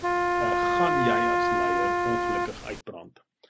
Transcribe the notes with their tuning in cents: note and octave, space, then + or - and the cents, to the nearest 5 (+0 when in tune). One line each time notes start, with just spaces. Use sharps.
F4 +15